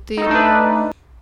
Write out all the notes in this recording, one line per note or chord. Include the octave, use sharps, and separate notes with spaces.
A3 D4 D#4 A4 B4